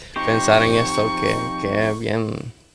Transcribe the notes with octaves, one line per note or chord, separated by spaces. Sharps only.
F3 C4 D#4 G4 C5 C#6